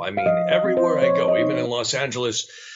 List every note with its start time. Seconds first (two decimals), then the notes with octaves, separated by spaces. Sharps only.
0.17 F5
0.26 F3 D#5
0.51 D#5
0.64 C4
0.77 C5
1.02 F3 C#5
1.28 D#5
1.41 D#4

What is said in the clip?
I mean, everywhere I go, even in Los Angeles,